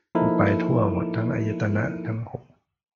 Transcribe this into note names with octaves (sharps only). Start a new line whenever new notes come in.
F3 A#3 D#4 E4 A4 A#4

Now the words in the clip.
ไปทั่วหมดทั้งอายตนะทั้งหก